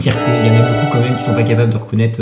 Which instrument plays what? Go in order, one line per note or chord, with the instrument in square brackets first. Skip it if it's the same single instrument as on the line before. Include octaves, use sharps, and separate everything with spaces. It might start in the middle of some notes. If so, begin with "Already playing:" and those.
[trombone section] G2 G3 D4 [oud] D#4 G#4 A4 [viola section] E5 F#5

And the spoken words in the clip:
qui reconna- il y en a beaucoup quand même qui sont pas capables de reconnaître,